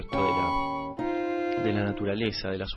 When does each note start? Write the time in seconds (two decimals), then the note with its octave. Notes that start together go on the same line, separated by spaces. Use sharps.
0.12 D#2 C#4 G5 B5 C#6
0.99 D#4 F4 C5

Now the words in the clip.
esto de la de la naturaleza, de las